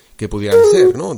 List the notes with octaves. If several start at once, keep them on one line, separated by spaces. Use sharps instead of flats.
A#4
G#4
F#4